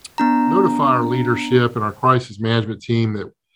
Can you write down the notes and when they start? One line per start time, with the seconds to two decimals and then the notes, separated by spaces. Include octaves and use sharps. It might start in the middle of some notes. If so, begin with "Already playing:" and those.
0.18 B3 D4 A#5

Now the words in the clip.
notify our leadership and our crisis management team that